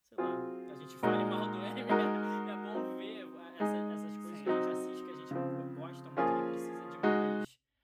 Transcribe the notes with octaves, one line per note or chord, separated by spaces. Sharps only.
F#3 C4 F4 G#4
A#2 G#3 D#4 F#4 A#4
G#3 D#4 F#4 A#4
F#3 C4 D#4
G#3 D#4 G#4
F#3 C4 D#4
C#3 F3 C4
F3 A#3 C#4 F4 G#4
G#3 D#4 F#4